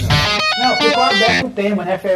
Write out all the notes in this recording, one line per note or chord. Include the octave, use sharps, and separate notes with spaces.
D3
G#3
D#5
F#5
F#5
D4
F5
G4
F2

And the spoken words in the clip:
Não, ficou aberto o tema, né?